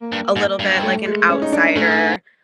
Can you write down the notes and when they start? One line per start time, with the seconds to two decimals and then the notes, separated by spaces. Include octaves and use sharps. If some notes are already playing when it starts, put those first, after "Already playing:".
Already playing: A#3
0.12 G2
0.36 G#2
0.59 G2
0.83 A3
1.06 G#3
1.29 C#4
1.42 D#4
1.52 D4
1.76 G#2 A3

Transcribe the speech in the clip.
a little bit like an outsider,